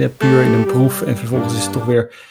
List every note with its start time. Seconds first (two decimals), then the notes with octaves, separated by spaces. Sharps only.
0.21 A3 G4
0.65 G3
1.33 G2 A#3 D4 A5